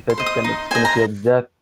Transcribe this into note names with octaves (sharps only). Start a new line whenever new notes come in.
C6
C5 D#5
D#6
D#4 C6
C5 D#5 G#5
A#5